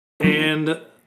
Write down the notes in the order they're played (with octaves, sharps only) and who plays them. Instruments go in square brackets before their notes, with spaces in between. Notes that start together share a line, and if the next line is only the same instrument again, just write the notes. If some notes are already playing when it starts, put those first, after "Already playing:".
[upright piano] F3 A#3 D4 [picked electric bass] F#3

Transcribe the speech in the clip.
and